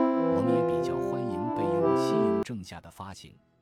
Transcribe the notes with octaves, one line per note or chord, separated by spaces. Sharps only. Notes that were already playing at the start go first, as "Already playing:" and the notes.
Already playing: C4 E4
E3
E3 F4
C3
G3
D4
E4
E3 F4
C3 E4 G4
A3